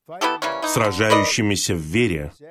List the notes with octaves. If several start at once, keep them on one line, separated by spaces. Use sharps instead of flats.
B3 E4 G4 A4
E3 G3 A#3 C#4
E3 D#4
D3
A#4 B4 D5 D#5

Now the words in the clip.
сражающимися в вере